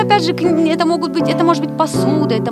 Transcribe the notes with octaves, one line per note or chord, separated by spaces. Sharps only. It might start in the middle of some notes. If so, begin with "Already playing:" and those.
Already playing: B2 F#3 B3
F#3 A3 E4
D3 A3 C4
C3 F#3 A3